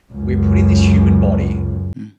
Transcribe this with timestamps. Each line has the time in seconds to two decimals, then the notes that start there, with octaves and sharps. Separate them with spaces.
0.12 C#2 F#2